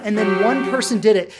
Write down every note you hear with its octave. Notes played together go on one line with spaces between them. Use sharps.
F#3 G4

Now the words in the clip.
And then one person did it.